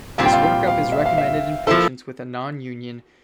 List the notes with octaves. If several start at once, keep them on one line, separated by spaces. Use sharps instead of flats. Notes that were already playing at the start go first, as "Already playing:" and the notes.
A#2 G3 C4 F4 F5
G5
F5
G5
F5
E5
F5
E5
F3 A#3 E4 A4 C5